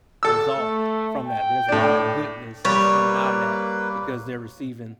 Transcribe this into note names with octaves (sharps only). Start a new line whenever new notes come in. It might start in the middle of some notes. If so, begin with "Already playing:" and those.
A4 E6
A3
G5
A2 D4
G3 A#3 B4 C#5